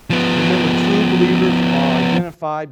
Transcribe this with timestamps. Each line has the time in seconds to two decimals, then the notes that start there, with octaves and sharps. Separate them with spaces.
0.10 F3 B3